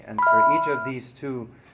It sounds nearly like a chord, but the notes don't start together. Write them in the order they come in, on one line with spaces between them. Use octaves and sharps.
B5 F6 E5